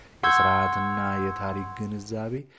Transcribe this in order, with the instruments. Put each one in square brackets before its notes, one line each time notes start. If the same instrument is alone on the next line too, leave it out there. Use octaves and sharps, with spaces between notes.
[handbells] F#5 C6 C#6 E6 G6 G#6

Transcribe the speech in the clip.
የሥርዓትና የታሪክ ግንዛቤ